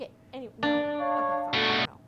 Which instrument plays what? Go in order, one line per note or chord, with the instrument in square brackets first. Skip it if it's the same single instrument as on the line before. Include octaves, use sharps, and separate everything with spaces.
[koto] D4
[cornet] C#5 [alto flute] F5
[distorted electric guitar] B2 A3 [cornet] F#4 [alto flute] A4